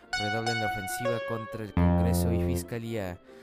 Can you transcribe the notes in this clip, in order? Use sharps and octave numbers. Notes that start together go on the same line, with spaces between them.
F#5
F#5
C#5
F2